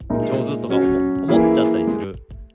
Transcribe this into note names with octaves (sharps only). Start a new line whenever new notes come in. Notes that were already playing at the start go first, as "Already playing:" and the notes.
A#2 G#3 D#4 A#4 E5
F#3 C#4 F#4
E3 A#3 E4 G#4
G#3